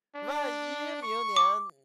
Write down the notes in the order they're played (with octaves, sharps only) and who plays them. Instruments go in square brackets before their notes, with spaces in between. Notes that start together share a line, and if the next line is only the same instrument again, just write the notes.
[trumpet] D4
C#6
[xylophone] D6